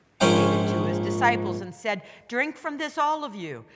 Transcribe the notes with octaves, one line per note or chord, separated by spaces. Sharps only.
A#1 G#2 C#4 C5 G5